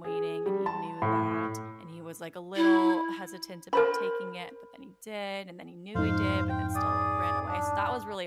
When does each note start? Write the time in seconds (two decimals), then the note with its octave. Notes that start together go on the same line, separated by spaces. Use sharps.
0.04 G#4
0.46 G3
0.66 A5
1.02 A2
2.56 E4
3.73 A#4 C5 B5
5.95 F2 G#2 D#4 C5 F5
6.50 G5
6.75 G#4 D5 D#6
7.47 D4